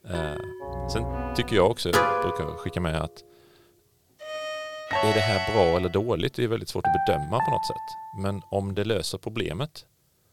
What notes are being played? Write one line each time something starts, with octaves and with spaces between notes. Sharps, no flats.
F#4
B1 F2 C#3
B3
F4 G#4 B4 D5
D#5
C#5 E5 F#5 A5 A#6
G5
A5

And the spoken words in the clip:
Eh, sen tycker jag också, jag brukar skicka med att är det här bra eller dåligt? Det är väldigt svårt att bedöma på något sätt. Men om det löser problemet